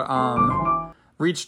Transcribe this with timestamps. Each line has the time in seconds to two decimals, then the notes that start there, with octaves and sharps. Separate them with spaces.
0.15 A3 C6
0.36 G1 D6
0.50 C6
0.58 E3
0.65 D6